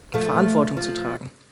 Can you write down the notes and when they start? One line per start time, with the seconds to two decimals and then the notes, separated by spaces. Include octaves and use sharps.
0.14 F3 A3
0.77 F3